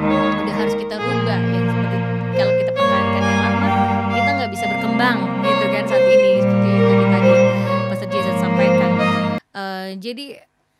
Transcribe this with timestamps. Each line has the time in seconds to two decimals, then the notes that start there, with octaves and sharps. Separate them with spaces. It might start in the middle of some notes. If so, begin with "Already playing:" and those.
Already playing: D#2 D#3 G#3
0.10 C#5
0.55 A#4
0.98 A#2 F3 A#3 G#4
2.32 C5
2.76 G2 G3 A#3 C#5
3.21 G#5
3.66 G5
4.11 F5
4.54 C3 G3 A#3 F5
5.43 C#5
5.88 C5
6.32 A#2 G3 A#3
6.77 A#4
7.21 C5
7.66 C#5
8.10 G#2 F3 A#3 C#5
8.55 C5
8.99 D#5